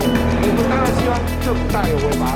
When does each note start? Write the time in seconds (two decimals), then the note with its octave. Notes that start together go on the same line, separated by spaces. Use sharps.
0.04 D#1 B4 F#7
0.61 C4 C#4
0.93 D#3 A#3 C#4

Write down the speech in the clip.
我们当然希望政府大有为，把它